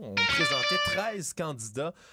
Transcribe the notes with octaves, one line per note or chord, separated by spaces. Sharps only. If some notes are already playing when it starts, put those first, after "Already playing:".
A#4
C#4
D5
D5
D5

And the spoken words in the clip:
On présentait 13 candidats